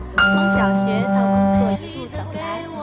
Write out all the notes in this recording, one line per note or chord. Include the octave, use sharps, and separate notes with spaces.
G3 F6
G3